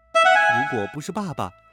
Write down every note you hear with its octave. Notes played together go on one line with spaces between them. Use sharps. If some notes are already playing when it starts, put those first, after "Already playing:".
E5
F#5
G#5